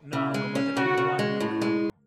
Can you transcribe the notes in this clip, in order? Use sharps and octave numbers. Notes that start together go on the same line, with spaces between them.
C#3 E4
G#3
C#4
C#3 F#4
C#3
G#3
A2
G#3